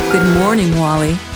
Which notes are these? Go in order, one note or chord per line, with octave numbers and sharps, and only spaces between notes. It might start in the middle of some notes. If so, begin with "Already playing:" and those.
Already playing: C2 C3 E3
F6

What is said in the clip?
Good morning, Wally.